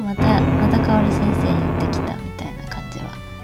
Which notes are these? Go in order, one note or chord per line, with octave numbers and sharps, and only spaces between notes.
F#1 E2 C3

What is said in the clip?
またまた香織先生言ってきたみたいな感じは。